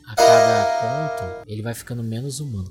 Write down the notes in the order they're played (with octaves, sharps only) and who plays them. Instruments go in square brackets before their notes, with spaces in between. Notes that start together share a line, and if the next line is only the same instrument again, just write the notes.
[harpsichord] E4 G4 A#4 D#5 F5 F#5